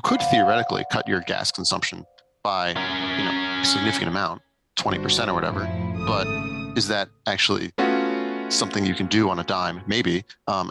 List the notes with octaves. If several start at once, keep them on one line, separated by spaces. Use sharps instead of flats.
B4 C5 D5 F5 F#5
C#4 A#4
G1 D4 F#4 C5
F#2 A2 F3 E4
G#1 C#3 A3 D#6
A3 B3 C#4 F4 F#4